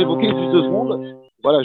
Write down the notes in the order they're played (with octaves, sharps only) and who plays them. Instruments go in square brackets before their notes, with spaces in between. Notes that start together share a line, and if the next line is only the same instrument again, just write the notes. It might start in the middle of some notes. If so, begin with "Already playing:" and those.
Already playing: [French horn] C3